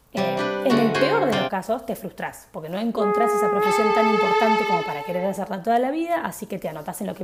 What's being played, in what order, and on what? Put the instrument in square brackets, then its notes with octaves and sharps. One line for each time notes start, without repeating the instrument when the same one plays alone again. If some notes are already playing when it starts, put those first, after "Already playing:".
[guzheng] C3 G3
D4 G4 B4
D3 G#3 A3 F#4
F#4 G#4 C5 G#5 B5
C3 C5 D5 F5 G5
[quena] G#4
[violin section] A4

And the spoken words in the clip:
Eh, en el peor de los casos te frustras, porque no encontrás esa profesión tan importante como para querer hacerla toda la vida, así que te anotas en lo que